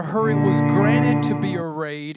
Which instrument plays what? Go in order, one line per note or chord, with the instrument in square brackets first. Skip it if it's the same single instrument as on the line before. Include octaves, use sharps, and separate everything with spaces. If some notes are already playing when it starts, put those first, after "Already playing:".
[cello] A#2 D3